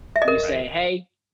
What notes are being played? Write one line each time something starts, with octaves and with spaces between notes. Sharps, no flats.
E5
D#5
A#4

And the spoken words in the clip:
If you right. say, hey,